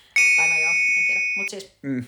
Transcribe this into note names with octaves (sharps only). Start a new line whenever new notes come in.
C#7 D#7